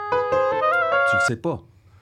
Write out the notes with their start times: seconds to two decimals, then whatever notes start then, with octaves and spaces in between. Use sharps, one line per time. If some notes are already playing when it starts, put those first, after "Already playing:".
Already playing: G#4
0.12 B4
0.32 C5
0.52 A4 C5
0.62 D#5
0.72 F5
0.82 E5
0.92 C#5 F5